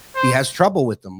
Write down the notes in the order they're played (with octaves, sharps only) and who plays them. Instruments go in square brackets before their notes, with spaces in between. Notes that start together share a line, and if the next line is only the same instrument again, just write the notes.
[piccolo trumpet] C5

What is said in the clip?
he has trouble with them.